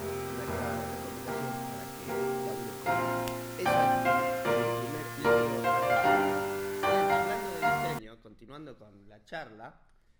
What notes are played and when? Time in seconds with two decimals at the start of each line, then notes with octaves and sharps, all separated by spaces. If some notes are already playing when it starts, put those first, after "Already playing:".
Already playing: F1 F2 C3 A#3 G4
0.48 F1 F2 C3 A#3 G4
1.27 C3 A#3 G4 A#4
2.06 C3 A#3 G4 A#4
2.86 A#1 A#2 F3 C4 F5 A#5
3.65 A#1 A#2 F3 C4 D5 G5
4.05 C5 F5
4.45 A#2 A#3 F4 A#4 D5
5.24 A#2 A#3 F4 A#4 D5
5.64 C5 F5
5.82 D5
5.90 F5
5.96 G5
6.04 G1 G2 G3 D4 F5 A#5
6.83 G1 G2 G3 D4 D5 G5
7.09 F5 A#5
7.62 D2 D3 A#3 F5 A#5